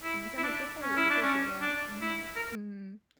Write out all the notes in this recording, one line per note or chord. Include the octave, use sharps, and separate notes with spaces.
E4
E4
D4
C#4
E4
D4
C#4
D4
E4
A#4